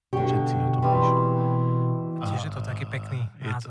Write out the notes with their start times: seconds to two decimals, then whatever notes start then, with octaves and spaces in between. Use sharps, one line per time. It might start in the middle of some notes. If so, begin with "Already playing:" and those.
0.13 B2 D3 G4 G5 C#6
0.82 E3 G3 C4